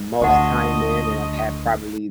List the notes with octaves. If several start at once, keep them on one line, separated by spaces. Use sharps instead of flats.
D2 C5 D#5 F#5 A5 C6 C#6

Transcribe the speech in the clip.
most time in and I've had probably